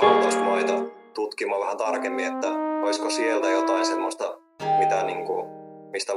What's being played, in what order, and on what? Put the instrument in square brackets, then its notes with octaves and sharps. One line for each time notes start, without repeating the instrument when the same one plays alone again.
[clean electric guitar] G3 A#3 [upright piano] G#4 G#5 C#6
[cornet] C4
D#4
D#4
E4
[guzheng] D#3 G3 D#4 G4 G#4